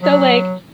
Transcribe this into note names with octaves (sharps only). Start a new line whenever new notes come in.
F#3